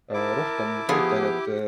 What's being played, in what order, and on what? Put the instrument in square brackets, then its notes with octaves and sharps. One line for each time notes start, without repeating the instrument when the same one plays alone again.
[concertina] E4 D6 [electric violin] A#4 A5
[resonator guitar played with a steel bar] F3 B3 G#4 [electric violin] G4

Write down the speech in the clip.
rohkem toitainet